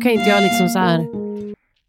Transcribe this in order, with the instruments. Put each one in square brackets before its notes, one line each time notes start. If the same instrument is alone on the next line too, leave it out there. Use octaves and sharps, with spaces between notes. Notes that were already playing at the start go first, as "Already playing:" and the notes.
Already playing: [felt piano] A#3
[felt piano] G3 [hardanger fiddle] F5
[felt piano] A#3
A#4
G#3